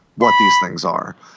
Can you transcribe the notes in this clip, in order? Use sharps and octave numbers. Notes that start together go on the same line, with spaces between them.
B5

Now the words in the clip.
what these things are,